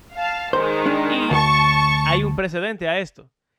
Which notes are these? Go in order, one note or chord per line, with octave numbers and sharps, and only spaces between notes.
F5 A5
D#3 G#3 C5
D4
D2 A5 C#6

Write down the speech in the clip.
Y hay un precedente a esto.